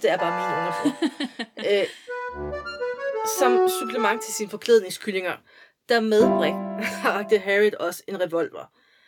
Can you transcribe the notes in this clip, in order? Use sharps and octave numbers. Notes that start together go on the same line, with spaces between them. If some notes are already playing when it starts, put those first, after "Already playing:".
B4 D5 F5 G#5 A5 B5
B4
D2
D5
F6
B4
C#5
A4
F#4
E6
A4
G3 E4 F4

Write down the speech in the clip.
Det er bare min underbror. øh, som supplement til sine forklædningskyllinger, der medbragte Harriet også en revolver.